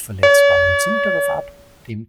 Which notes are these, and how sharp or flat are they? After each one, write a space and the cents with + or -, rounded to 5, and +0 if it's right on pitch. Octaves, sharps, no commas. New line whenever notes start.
C#5 +35